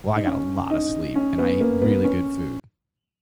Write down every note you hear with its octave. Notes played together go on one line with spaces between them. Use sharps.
D#4
C#4
D#4
C#4
B3
A#3
B3
C#4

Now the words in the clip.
Well I got a lot of sleep and I ate really good food